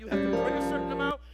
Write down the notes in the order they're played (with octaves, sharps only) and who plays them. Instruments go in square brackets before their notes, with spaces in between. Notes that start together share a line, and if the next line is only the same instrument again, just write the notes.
[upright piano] G3 [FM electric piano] C#4
[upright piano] F3 [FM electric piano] A#4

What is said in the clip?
You have to pray a certain amount.